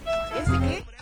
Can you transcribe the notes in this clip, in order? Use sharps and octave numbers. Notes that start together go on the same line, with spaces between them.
E5
E4 F4 A4
F1 C3 G#4 F5
C#3 C4